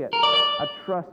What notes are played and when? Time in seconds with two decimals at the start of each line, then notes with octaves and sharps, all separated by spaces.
0.13 A#4
0.23 D5
0.34 D5